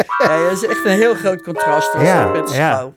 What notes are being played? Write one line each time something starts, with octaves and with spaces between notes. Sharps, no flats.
B5 C#6 D6 E6 F6 G6
G4
E4 D6 A6
G#4 C#5 D#5 A#5 F#6 G6
G#4 A#4 C5 C#5 D#5
D4 G4 F5 C6 E6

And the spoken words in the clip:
Ja, dat is echt een heel groot contrast was met de schouw.